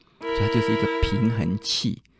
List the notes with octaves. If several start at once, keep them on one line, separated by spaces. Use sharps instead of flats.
E4 A#4